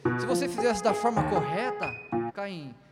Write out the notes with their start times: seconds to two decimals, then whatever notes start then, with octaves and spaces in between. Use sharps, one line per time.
0.05 B2
0.29 F3
0.58 G#4
0.89 G#4
1.17 D#2
1.35 G#4
1.83 D#7
2.12 A#2